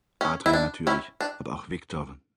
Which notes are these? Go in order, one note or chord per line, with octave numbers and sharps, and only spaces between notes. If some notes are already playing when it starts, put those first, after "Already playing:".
C#4
E4
D4
C#4 E4
D4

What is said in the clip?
Adrian natürlich, aber auch Viktor,